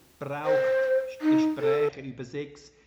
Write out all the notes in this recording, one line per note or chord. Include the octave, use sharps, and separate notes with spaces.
C5
D#4
A4